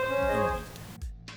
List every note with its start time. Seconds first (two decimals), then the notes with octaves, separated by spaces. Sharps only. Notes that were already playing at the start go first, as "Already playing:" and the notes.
Already playing: C5
0.10 C#4
0.28 G#4 D#5
0.34 C#5
0.42 C5